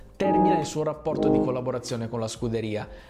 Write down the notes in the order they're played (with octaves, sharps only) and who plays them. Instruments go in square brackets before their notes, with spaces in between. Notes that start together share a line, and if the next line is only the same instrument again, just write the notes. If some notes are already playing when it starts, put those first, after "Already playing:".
[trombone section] F#2 E3 G#3 D#4 G#4
G#1 G#2 D#3 G#3